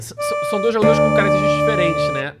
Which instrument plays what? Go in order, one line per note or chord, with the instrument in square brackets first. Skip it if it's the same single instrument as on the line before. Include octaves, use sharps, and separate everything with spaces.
[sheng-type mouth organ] D5
[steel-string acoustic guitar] D2 [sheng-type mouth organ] D5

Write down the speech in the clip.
São dois jogadores com características diferentes, né?